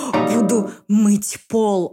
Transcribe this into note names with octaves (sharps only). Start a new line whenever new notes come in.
B1 A#2 G3 D#4 C#5 A#5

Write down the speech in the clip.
Буду мыть пол.